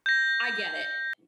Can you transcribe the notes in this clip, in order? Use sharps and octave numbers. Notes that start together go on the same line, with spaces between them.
G6 A#6